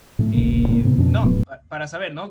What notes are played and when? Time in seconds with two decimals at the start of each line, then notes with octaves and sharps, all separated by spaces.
0.19 A2 G#3 A3
0.35 D#1 A#1 C#3 A#3
0.69 A2 C#3 A#3
0.83 G#2 C3 B3
0.98 F2 B2 C#4 D4
1.23 D1 A2 F#3 B3